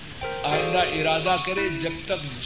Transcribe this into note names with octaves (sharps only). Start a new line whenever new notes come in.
A#4 C5 G5
F#4 G#4 A4 C5 D5 F5
C#6
E4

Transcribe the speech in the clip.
آئندہ ارادہ کرے، جب تک